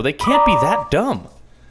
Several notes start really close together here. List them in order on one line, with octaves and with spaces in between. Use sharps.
B5 D#6 D6 D5 A#5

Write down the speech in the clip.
They can't be that dumb.